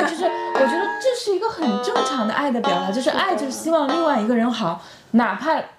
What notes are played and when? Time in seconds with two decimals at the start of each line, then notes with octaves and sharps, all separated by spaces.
0.22 F4 A4 D5 A#5
0.55 A#3 D#4 A4 G#5
1.62 B3
1.96 C4
2.64 C#4
3.89 C4